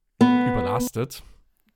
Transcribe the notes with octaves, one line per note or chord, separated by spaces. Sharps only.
B3